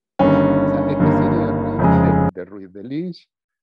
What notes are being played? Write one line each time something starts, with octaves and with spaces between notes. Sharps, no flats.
G1 G2 D#3 A#3 C#4
G1 G2 D#3 A#3
F1 F2 C#3 G#3